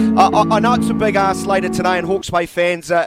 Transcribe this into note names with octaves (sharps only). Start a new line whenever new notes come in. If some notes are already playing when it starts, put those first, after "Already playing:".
Already playing: F#2 A3
E3
F#2
F#4
F#4